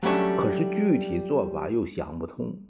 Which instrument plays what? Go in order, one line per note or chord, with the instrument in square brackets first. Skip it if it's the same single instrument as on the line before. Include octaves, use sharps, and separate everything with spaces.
[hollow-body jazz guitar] F#3 G3 A3 C#4 D4